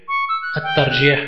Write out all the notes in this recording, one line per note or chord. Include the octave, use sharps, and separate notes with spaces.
C#6
E6
F#6
G5
F#6